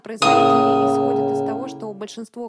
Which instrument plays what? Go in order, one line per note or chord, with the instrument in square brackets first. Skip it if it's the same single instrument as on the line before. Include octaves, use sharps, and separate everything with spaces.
[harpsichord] A2 A#3 [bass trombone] C#3 [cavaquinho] D#6